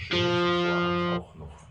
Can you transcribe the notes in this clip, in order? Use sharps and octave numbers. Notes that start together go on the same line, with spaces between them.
F3